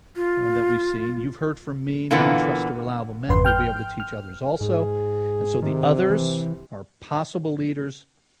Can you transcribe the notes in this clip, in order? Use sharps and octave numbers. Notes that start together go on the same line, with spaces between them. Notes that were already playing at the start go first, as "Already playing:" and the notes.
F4
A#2 D3 E3 A#3 B3
G#1 F2 B4 C6
G5 F6 G6
F6
G#2 G#4
C3 D#3
E3